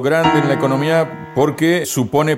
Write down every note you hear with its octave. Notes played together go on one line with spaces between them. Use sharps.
D#3 E4 F#5 A#5 F7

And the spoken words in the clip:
grande en la economía porque supone